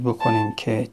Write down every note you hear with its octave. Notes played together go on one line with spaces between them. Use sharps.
A5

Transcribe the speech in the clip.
بکنیم که